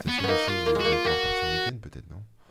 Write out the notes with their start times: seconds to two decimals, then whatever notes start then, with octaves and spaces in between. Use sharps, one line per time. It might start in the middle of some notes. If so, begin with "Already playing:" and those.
0.08 B3
0.18 C#4
0.24 A#3 B3 D#4
0.48 F4
0.66 A#3
0.75 G#3 F#4
0.85 A#3
0.92 F4
1.05 A#3 F#4